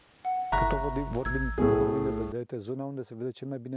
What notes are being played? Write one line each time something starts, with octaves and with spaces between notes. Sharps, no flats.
F#5
G1 E5 A#5 C#6 F#6
A1 E6 G#6
B1 A2 A3 B3 G#4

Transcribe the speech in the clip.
Că tot vorbim, că tot vorbim de vedete, zona unde se vede cel mai bine